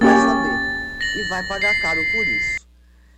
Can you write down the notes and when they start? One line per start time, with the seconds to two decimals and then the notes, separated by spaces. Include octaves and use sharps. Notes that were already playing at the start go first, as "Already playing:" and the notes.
0.01 A#3 C#4 G4 A6
1.01 A#6 F#7
1.62 C7